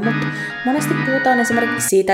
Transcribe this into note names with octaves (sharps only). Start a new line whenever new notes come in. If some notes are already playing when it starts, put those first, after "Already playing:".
D3 G#3 B3 D#4 G#5
A#5
G#5
A#5
F5 G#5
D3 G#3 B3 D#4
B5
F#5 A#5
F#5 A#5
B2 A#3 D4 F5 G#5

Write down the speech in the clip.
Mutta monesti puhutaan esimerkiksi siitä,